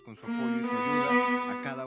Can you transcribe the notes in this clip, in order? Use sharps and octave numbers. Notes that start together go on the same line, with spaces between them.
A#3
B3